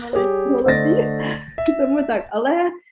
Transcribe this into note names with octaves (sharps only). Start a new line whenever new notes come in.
G3 G4 G#4 C#5
D3 A3 C5 D#5 A6 A#6
E5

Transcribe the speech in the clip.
маленькій голові. Тому так, але